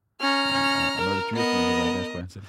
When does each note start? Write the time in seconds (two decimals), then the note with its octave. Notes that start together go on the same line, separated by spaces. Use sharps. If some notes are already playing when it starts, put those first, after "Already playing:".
0.21 C#4 A#5 F6
0.52 C#4
0.98 A#4
1.35 B3 A#4 D#5